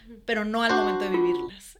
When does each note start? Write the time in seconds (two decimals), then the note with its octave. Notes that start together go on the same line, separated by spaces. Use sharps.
0.69 D4 F#4 C5
1.14 F4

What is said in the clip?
pero no al momento de vivirlas.